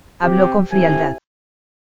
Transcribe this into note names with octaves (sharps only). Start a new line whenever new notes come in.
C4 G4
C4 E4 G4 A4 E5 G#5